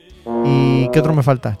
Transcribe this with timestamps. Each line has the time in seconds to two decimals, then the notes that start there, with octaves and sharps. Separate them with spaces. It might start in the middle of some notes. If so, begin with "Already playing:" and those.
0.26 A#2
0.78 B2